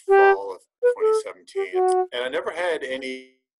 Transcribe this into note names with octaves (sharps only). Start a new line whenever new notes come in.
G4
B4
A4
G4
F#4